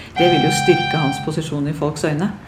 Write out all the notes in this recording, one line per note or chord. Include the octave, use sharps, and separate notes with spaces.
C#3 G#3 F#5 G5 D7 G7